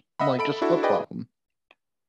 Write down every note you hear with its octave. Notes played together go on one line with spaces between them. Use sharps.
D#5 E5 F#5 B5
A4 B5 D7
D4 E4 F#4 A4
G#4 B4 D5 D#5 G5